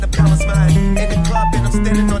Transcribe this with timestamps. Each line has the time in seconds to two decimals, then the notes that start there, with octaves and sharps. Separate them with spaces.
0.19 D#3
0.40 D5
0.54 D#3
0.75 G3
0.96 D#5
1.16 E3
1.35 A5
1.55 A#2
1.74 G#3
1.91 G#3